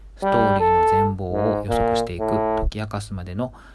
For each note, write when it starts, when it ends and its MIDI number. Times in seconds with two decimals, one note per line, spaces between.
0.23 0.55 55
0.60 1.07 69
1.33 1.59 44
1.69 2.02 46
2.19 2.59 45